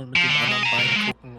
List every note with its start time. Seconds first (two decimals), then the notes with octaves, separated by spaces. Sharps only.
0.16 F3
0.30 D3
0.49 G#3 D#5
0.63 G#5 A#5
0.79 C#2 A#4
0.96 G#3